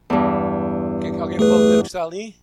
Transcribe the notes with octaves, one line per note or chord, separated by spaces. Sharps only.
E2 G2
A3 G#4 B4